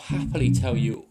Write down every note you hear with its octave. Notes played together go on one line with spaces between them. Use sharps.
D3 A3 C#4
B1
B2 F#3 C#4
F#2
C#3 E3 A3